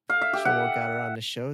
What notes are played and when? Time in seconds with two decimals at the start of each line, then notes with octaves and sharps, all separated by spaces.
0.09 F5
0.21 E5
0.33 G4
0.45 F#5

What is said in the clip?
Shlomo got her on the show.